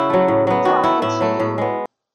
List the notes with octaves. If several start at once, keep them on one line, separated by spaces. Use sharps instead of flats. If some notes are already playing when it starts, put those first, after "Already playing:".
Already playing: C#3 E4 F#4
F#3 A3
A2
F#3 B3
D#3 F#4
A3 E4
A2 E4
F#3 A3
A2
G#3 B3